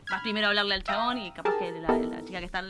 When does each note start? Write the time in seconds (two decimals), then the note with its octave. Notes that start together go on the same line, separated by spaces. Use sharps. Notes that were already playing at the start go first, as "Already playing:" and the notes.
0.07 B5 F6 G#6
0.88 E5 F5 G5 A#5 D#6
1.45 G4 G#4 A#4 A5
1.89 B3 D#4 E4 G4 A4 A#4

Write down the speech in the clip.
vas primero a hablarle al chabón y capaz que la, la chica que está al